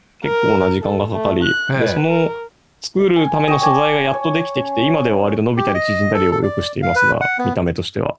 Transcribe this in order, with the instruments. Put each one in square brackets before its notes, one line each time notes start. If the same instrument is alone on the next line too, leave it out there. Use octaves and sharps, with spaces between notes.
[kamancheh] A#4
A4
A3
F#6
B4
A#4
[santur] G#5
D#5 G5 C#6
D5 G#5 A5 D6
C#5
C#4
[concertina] G4
D#5
A4
A4
D5
F5
B4
F#5
B3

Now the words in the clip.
結構な時間がかかり、ええでその作るための素材がやっとできてきて、今では割と伸びたり縮んだりをよくしていますが、見た目としては。